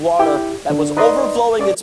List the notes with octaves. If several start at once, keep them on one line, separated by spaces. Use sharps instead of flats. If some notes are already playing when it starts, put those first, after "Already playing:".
E4 G4 G5
D3
D#4 B4 D5 D#5 C6
C#4 D5 D6